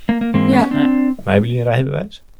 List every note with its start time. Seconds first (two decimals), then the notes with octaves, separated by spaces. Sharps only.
0.09 A#3
0.21 A#3
0.34 G#2 E3 G#3 A#3 C4
0.52 B3 C#4
0.71 C4 D4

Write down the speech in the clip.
ja, Maar hebben jullie een rijbewijs?